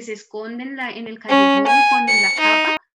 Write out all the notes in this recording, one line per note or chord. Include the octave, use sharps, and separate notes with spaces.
C#4
G#5
C#7
D#4